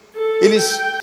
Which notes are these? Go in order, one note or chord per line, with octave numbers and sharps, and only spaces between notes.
A4
G5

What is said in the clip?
eles,